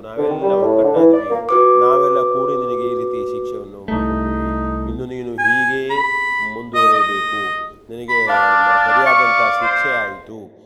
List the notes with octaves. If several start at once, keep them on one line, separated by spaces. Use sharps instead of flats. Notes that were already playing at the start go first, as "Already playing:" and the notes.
D3
D#3
G3
A2
D3
E3
D5
A#3
F#4 B4 D6
C2 A3 D#4
G#5
B5
D#5
D#5
B5
D4 D5 F5
C#6
C5